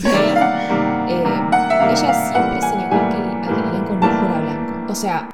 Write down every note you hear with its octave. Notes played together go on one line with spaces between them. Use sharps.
C#5
C3 D#3 G3 A#3 D5
F5
F#5
C3 D#3 G3 A#3
C3 D#3 G3 A#3
F#5
E5
C3 D#3 G3 A#3 F5
F5
A2 E3 G3 A#3 F#5
G#5
A2 E3 G3 A#3 G#5
A2 E3 G3 A#3
A2 E3 G3 A#3 A5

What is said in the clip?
Meyer. Eh, ella siempre se negó al que, el, a que el elenco no fuera blanco. O sea,